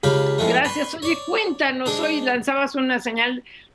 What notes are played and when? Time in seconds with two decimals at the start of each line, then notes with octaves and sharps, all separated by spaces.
0.04 C#2 C#3 G4 F5 B5
0.38 A2 F3 G#3 A3
0.65 B4 C6 C#6
1.02 C#5 D5
1.86 G#3 D4 C5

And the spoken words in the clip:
Gracias. Oye, cuéntanos, hoy lanzabas una señal,